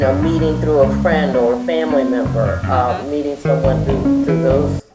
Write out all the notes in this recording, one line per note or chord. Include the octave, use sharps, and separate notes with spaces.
F#2
C2
B1
C#2
F#3
B3
C4
F1
F2
F#2
D#3
G#1
F#1
C#4
E3
F#1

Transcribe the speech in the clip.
know meeting through a friend or a family member, uh, mm-hmm. uh, meeting someone through through those